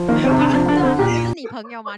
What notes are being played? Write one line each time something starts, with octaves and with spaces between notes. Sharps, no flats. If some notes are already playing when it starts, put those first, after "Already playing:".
Already playing: F3
D#3 A#3
C4
C3
D4
F3 D4
D4
D3
C4
A#2 G4